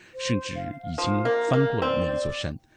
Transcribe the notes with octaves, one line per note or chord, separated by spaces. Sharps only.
C5
F5
F5
F3 F5
A#3
A#3
C4 D5